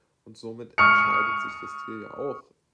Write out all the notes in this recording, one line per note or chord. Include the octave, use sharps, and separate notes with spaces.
C#6 D#6 F6 C#7